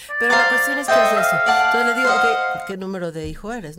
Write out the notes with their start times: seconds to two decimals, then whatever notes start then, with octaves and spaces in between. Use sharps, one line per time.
0.10 D5
0.30 C5 F5 A#5 D6
0.88 A4 C5 D#5 E5 G5
1.17 F5
1.46 D5 F#5 A5
2.04 C5 D#5 F#5